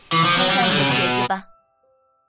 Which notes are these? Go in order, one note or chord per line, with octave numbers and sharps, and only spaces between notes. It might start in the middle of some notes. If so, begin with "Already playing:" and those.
E3
F3
F#3
G3
F#3
D3
C#3
B2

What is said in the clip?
去穿上你的鞋子吧。